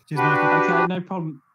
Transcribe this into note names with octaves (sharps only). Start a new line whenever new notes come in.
D4 F#4 G4 B4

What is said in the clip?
Cheers, Michael. Okay, no problem.